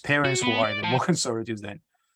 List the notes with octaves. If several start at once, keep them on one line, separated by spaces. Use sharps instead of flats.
F#4
B3
D5
C5 A5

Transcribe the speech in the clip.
parents who are even more conservative than